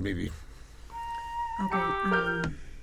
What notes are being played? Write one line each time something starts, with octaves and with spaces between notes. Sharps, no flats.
A#5
G4 D6 E6 C#7
A#4 F6 G6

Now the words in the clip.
Miri? Ok, um,